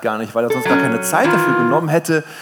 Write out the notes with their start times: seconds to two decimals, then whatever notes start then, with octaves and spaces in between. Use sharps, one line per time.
0.50 A4
0.65 F#3 C#4
1.24 D#3 E3 F4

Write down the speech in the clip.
gar nicht, weil er sonst gar keine Zeit dafür genommen hätte,